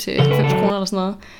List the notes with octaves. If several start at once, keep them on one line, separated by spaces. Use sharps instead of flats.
C#3 A4
B4
A4
F#3